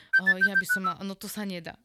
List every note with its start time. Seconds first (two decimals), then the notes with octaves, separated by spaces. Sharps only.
0.13 G6
0.27 A6
0.41 G6
0.55 G6
0.69 F#6
0.84 E6